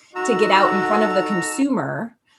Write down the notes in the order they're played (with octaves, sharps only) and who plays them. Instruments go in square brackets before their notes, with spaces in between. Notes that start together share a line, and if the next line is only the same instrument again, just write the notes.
[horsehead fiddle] D#4 A4 [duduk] F#4 [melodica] A#5 E6